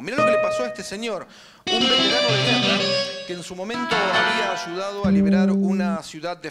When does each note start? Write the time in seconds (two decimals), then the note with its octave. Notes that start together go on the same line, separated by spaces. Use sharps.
0.18 D#5
1.67 F#4
1.81 C4
1.98 E4
2.11 D5
2.29 C3
2.47 B3
2.63 G3
2.80 C#5
3.74 E4
3.91 F#3 A#3 A4 F#5
4.13 A#3 B4 D5 F#5 G5 A5
5.04 G3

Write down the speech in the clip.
Mira lo que le pasó a este señor, un veterano de guerra que en su momento había ayudado a liberar una ciudad de